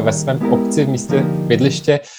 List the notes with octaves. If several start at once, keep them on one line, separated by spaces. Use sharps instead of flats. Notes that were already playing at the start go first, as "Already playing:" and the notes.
Already playing: D#3 G3 A#3 D#4 G#4
G#3 B3 E4 G4 A#4
D3 F3 A#3 D#4 G4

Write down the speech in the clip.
ve svém obci, v místě bydliště